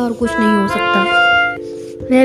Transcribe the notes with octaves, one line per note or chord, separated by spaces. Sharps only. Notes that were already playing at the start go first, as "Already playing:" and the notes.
E4
F4
F5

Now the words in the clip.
और कुछ नहीं हो सकता। वह